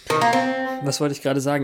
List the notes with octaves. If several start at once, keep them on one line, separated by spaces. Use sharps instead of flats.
D#3
A#3
C4